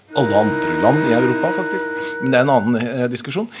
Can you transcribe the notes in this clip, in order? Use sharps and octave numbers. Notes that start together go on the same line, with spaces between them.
D#4 E4 A#4 F#6